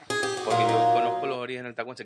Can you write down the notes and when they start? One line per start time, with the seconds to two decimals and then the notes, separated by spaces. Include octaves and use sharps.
0.10 G#4
0.23 G4
0.37 F#4
0.50 A#2 F#3 A#3 F4
0.69 D#4